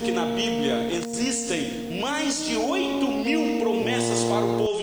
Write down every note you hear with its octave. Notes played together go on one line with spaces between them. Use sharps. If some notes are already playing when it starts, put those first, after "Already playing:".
Already playing: A#3
A#3
C#4
D#4
C#4
A#3
A#2